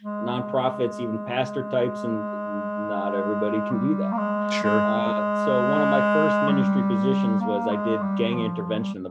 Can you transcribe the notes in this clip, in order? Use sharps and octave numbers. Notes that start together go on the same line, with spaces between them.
G#3
G3
A#3
G#3
G#3
G3
A#3
G#3
G3
F3
G3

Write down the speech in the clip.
nonprofits, even pastor types, and not everybody can do that. Sure. Uh, so one of my first ministry positions was I did gang intervention in the